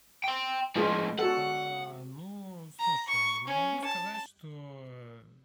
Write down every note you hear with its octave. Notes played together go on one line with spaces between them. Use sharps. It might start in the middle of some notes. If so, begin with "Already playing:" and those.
G5 C6
A2 F3 G#3 F4
F#4 A4 F#5
A#5
C#6
C#4
A5